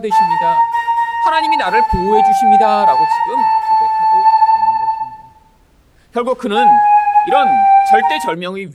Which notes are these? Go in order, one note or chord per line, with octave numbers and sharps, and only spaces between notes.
A5
A#5
A#5
A#5
A#5
A5
A5
A5
G5
G5
A5
A5
A#5
A5
A5
G#5
G5
A#5